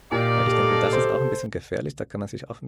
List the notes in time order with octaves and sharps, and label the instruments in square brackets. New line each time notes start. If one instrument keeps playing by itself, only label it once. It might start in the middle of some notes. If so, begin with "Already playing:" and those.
[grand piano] A#2 [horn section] D#4 D5 F5 [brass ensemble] G4
[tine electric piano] G4 [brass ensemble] A4
[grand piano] C5